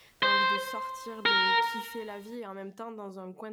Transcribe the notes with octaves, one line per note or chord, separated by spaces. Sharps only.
C5
A#4